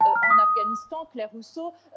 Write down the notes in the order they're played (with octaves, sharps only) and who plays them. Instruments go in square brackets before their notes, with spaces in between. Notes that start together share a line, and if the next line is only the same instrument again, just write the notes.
[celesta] A5
A#5
F6
B6
D#6